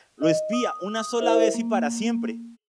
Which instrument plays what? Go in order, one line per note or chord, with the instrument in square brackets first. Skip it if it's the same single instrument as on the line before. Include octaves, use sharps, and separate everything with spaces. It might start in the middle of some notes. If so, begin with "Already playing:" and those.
[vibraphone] D#5
D#6
E4 A#4 C5 E5
A#3